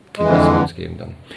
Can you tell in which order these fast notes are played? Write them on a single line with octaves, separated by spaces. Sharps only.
G#3 E3 F2 D3